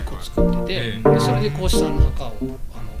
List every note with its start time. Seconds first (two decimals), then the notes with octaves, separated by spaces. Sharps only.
0.37 F3 A#3 D4
1.05 D3 G3 A#3
1.73 D#3 G3 A#3
2.41 C3